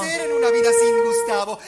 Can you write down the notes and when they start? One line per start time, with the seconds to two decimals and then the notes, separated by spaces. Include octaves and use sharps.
0.17 A#4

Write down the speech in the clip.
hacer en una vida sin Gustavo?